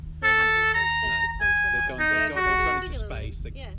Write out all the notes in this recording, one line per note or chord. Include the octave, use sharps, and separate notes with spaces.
A4
A#5
G#5
D#4
F#4